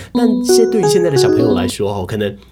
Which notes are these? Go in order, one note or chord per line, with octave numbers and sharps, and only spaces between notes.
B3
F#4
G#4
F#4
D#4
C#4
B3